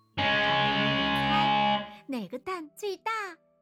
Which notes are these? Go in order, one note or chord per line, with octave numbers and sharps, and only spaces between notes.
G#3 C#4